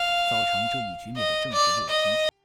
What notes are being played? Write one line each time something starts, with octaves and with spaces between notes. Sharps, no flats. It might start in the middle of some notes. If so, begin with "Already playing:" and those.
Already playing: F5
D#5
D5
D#5